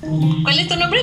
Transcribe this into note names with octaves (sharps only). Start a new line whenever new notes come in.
D#4
D#3
E3
C#3
E3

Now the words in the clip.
¿Cuál es tu nombre?